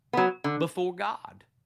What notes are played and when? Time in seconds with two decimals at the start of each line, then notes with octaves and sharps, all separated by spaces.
0.13 F#3 B3
0.44 D3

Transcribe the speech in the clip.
before God.